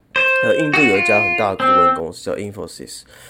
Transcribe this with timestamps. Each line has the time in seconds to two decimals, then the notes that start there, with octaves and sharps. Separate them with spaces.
0.16 C5
0.74 F#4
0.94 F4
1.60 C4